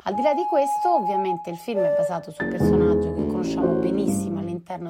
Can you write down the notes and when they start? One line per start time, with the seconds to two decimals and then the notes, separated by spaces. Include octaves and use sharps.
0.11 G#5
1.75 D5 A5
2.40 F#1 A6
2.60 E2 G#2 G#3
3.17 D2
3.44 A1
3.59 C#4 F#4 C5
4.08 G2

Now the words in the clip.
Al di là di questo, ovviamente il film è basato sul personaggio che conosciamo benissimo all'interno